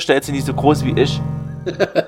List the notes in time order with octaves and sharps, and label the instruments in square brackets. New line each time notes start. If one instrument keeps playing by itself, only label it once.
[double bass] F1 D#3